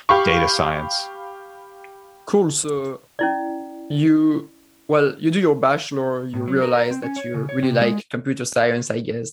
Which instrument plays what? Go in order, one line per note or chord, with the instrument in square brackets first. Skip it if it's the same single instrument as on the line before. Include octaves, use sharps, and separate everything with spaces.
[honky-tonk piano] G4 F5 B5 C#6
[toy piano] C#4 E4 D5
[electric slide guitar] A2
F#3
A#4
A#4
C4
C#4
C#5
C#3
C#5
C3
G#3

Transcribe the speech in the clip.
data science. Cool. So you well you do your bachelor you realize that you really like computer science i guess